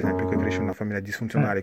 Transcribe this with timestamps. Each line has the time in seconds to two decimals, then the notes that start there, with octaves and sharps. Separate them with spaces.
0.03 F#2
0.35 F#2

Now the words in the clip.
esempio, che cresce in una famiglia disfunzionale, eh.